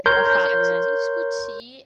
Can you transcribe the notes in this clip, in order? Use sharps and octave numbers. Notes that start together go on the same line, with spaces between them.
A#4 C#5 C6 G6